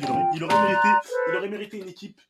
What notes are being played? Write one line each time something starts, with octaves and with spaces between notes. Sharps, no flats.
F4 G5
D5 A#5 C6 F#6
A4 B4 C5